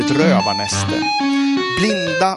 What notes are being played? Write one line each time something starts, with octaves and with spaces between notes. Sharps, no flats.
D4
F#3
A5
G2
D#4
G#5
C#4
F#4
C#5
C5